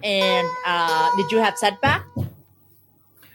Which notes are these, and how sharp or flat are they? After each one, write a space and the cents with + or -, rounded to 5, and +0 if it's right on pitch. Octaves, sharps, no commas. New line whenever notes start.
B4 +30
B4 -35